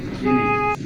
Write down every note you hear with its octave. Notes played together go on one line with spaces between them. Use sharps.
G#4
G#5